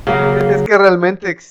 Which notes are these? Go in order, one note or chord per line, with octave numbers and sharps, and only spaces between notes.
C#3 F#3 A#3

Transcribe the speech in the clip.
E, e, es que realmente